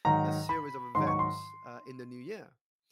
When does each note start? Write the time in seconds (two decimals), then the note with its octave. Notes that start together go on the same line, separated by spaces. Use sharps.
0.05 G#2 D#3 F#3 A#5
0.49 B5
0.95 G#2 D#3 F#3 C6
1.07 C#6
1.19 C6